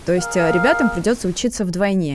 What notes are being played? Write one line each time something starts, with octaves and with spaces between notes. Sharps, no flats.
G#4 A#4 F5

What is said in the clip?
То есть ребятам придется учиться вдвойне.